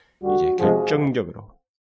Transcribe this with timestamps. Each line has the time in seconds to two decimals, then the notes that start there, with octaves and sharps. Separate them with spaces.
0.21 D2 D3 G3 F#4
0.58 E2 C3 F3 G#3 G#4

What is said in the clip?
이제 결정적으로